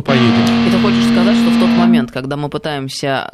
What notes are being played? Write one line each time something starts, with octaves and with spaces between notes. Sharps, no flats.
A#3 F#4